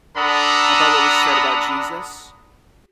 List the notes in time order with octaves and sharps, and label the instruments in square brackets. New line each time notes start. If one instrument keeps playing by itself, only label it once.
[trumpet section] D4 A4 F#5 A#5 B5 D#6